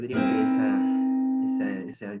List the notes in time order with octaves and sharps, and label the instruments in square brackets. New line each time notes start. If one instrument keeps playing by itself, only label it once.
[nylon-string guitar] C4 D#4 E4 G#4 A#4 B4